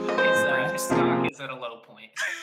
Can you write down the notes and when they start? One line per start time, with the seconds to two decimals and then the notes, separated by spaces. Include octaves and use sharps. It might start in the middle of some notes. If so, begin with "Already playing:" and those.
Already playing: F3 G#3 C4 G#4
0.09 D#5
0.18 C5
0.90 C3 F3 A#3 F4 G#4